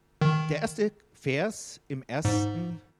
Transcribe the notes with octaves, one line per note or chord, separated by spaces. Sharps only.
D#3
G#2